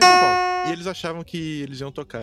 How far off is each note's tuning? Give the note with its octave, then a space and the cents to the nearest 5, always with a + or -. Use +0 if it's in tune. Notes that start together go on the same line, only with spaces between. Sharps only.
F#4 -35